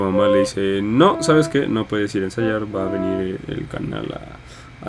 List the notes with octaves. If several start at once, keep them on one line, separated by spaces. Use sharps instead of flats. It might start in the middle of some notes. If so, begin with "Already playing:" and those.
C5
E4
C4
E4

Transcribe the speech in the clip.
mamá le dice, no, ¿sabes qué? No puedes ir a ensayar, va a venir el canal a,